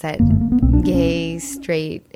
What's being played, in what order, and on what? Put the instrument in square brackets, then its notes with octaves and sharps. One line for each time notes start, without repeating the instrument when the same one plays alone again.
[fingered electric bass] G1 F#2 D3 A#3
A3
A#3
B3
C2 B2 C4
D4
D4
C#4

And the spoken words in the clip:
that gay, straight,